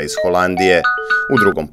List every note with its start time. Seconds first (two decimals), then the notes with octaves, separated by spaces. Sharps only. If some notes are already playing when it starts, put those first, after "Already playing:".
Already playing: A4
0.17 D#5
0.57 F#5
0.84 D#6 F#6
0.98 A4
1.10 D#6 F#6
1.37 D#6 F#6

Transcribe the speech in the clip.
iz Holandije. U drugom